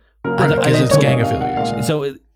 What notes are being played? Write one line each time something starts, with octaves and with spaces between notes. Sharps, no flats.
C#3 F#3 A#3 A#4
A#4
C5
D#5
C3 D#3 G#3 C#5
F5
D#5
F5
F#5
A#2 G#3 F5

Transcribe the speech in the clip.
Right, because it's gang affiliation. So